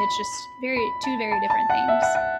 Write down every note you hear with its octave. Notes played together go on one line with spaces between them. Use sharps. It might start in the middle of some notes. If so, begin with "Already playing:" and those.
Already playing: B5
B5
A5
A5
A5
F#5
E5
F#5
F#5